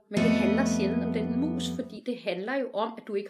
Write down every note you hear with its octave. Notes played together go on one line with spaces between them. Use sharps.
F2 G3 A3 B3 D#5